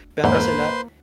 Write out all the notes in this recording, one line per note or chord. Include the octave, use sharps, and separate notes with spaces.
E2 G#2 A#3 B4 C5 C6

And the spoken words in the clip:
Ben Evet. mesela